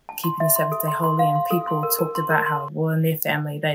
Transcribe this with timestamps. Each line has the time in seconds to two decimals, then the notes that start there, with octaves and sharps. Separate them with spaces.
0.09 A5
0.24 C6
0.40 E5
0.56 C6
0.72 A4
0.88 C6
1.04 C6
1.19 F5
1.35 C6
1.51 A4
1.67 C6
1.83 A#4
1.99 A#4
2.15 C6
2.30 A#4
2.46 C6